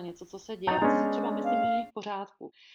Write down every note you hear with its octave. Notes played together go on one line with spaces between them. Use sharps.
F#3 D#4 A#5 G6 A6
G#3 B3 C#4 D4
F5